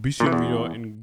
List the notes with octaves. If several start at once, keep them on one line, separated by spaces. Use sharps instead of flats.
A#2
E3
E2